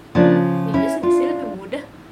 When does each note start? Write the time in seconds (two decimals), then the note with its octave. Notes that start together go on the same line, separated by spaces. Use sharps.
0.15 C#3 F3 A#3 D4
0.74 C#4 E4
1.03 D4 F4